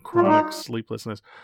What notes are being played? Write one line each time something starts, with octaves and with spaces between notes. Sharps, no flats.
F4
G3
D#4